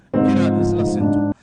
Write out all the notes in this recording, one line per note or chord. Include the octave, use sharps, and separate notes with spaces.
G#2 C4
F3
F3
G#2
G#2 D4